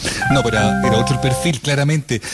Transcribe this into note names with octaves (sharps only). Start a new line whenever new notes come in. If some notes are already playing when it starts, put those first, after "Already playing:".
G5
C2 F5
C3 G3 G5
C2 C5